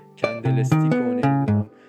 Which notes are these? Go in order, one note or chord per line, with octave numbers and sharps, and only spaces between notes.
D5
C3
D#3
B3
C#3
G#2